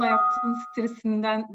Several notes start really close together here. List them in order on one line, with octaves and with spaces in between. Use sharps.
F#5 F6 D#6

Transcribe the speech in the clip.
hayatın stresinden